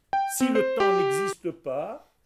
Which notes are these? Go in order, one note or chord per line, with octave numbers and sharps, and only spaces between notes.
G5
C4
C5
G4